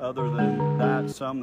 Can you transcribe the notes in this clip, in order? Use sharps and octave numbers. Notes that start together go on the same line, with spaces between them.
D3
G#3 D4 G#4
D3
G#3 D4 G#4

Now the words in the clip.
other than that, some